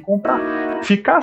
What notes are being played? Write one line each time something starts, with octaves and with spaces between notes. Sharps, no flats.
A#3 D#4 E4 F#4